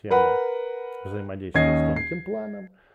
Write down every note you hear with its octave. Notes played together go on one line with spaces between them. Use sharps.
A#4 B4 F#5 B5
D#2 C#4 D#5 G#6 C7
C7